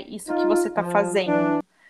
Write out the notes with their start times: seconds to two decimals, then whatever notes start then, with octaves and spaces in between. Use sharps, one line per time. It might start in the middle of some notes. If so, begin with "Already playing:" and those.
0.29 D#4 F4
0.78 F3
1.27 E3 D4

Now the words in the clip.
Isso que você está fazendo,